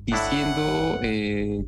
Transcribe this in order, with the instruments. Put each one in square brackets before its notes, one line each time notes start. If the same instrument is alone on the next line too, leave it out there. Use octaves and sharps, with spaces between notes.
[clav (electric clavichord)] A2 D4 E4 [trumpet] F#5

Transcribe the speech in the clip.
diciendo eh,